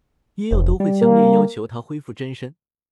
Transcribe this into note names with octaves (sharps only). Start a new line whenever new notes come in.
F1
G3
A#3